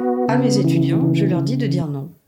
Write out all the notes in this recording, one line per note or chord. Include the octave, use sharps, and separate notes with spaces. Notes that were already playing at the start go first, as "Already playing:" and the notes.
Already playing: B3 F#4
C#3
E3
C#3
C#3